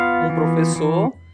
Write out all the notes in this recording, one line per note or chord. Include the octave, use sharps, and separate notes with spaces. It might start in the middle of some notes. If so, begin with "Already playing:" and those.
Already playing: B3 F4 F5
E3
E3